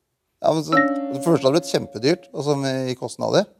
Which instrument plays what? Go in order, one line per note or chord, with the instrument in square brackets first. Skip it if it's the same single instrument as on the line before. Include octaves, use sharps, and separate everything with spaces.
[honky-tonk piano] C#4 D4 [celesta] C#5 F5 [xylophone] E6 A#6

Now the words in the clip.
Ja, men så, det første hadde det blitt kjempedyrt altså med, i kostnader.